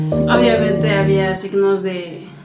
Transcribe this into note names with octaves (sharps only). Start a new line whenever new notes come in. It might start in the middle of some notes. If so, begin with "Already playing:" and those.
Already playing: D#3
D#2 D5
F#3 D5
D#2
D#3
D#2